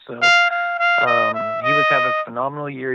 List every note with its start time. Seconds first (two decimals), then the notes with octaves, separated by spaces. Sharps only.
0.22 F5
0.50 F5
0.79 F5
1.06 D#5
1.34 E5
1.62 D#5